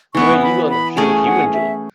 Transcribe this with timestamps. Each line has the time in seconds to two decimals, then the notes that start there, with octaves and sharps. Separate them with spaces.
0.14 E3 B3 E4 C#6
0.42 B5
0.69 B5
0.97 A3 C#4 G#4 G#5
1.25 F#5
1.53 E5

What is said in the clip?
因为一个呢是这个提问者，